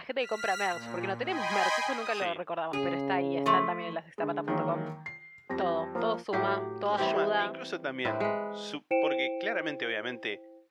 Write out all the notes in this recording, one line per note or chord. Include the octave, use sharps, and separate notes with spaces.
F6 B6
A#2
D#5 G5 G#5 B5 C6
D#6
C#3 G#4
F3 A3
D3 G#3
D#3 E3 F#3 G#3 A#3 D#4
C7
F2 G3 A#6
F3 A#3
A2 F#3 G4
E3 G3 C4 G4
A2 A3 C4 B4
G#3 B4
E4 C5 G5 C#7 D7 E7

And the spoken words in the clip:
gente que compra merch, porque no tenemos merch, eso nunca lo recordamos, pero está ahí, están también en la sextapata.com. Todo, todo suma, todo, suma, ayuda. Incluso también, su- porque claramente, obviamente,